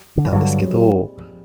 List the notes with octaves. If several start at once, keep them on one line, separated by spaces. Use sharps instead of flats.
D3
E3
G2 D3 F#3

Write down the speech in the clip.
いたんですけど、